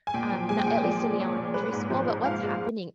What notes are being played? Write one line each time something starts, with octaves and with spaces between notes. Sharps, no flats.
G#5
A#2 G5
F3
G#3 G#5
G5
A#2 G#5
F3 D5
F3
A#2 C#5
A#2
G#3 B4
G#2
F3 C5
G#2
G#2 F5
G#3